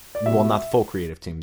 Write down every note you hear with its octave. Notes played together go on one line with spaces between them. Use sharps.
D5
B2 G3 E5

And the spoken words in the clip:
Well, not the full creative team.